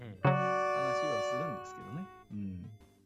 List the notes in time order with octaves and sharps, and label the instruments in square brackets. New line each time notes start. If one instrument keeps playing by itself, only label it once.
[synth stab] C#3 F#3 [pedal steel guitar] F#4 [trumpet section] D5